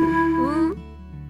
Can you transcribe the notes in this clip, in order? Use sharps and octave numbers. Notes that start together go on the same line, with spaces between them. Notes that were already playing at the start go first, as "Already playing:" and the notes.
Already playing: E4